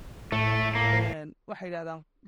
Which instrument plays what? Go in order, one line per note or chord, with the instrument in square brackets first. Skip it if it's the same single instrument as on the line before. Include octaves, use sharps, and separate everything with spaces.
[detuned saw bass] A2 [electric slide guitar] A3
[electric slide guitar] A#3